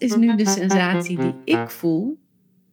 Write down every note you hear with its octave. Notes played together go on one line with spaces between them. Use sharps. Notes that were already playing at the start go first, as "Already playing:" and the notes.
G#3
A#3
G3
G3
F3
C3
A#2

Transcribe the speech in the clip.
is nu de sensatie die ik voel,